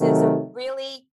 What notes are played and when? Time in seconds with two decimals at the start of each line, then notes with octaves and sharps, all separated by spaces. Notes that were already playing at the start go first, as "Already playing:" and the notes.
Already playing: C3 D#3 F#3 A3